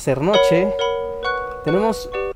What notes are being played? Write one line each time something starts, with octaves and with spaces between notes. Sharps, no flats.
A#4 C#5 F#5 B5
A#4 C#5 F#5 B5
B4 F#5 C#6 F#6
B4 F#5 C#6 F#6
G4 B4 D5 F#5 C#6